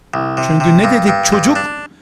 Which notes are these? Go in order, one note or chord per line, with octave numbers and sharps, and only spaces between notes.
C2
C3
C3
G2
G2
G2
D4